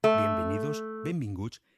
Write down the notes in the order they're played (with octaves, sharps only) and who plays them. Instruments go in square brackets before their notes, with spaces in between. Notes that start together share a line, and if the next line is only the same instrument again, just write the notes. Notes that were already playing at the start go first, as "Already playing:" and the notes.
[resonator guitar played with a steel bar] A3